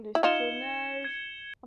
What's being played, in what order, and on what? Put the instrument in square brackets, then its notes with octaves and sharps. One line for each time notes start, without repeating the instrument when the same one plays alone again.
[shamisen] E4
[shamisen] D#4 F4 [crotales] G#6 C#7 E7 G7
[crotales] G#6 C#7 E7 G7